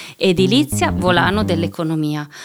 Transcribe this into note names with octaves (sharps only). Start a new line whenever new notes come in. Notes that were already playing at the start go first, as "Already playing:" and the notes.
C3
G#2
G2
F2
G2
A#2
C3
G#2
F2
G2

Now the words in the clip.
Edilizia, volano dell'economia.